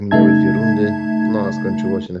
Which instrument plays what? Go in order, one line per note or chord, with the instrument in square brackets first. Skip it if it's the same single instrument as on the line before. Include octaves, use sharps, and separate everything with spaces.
[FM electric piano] C#3 A3 D#4 E5 A5 G#6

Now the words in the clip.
minęły dwie rundy, no a skończyło się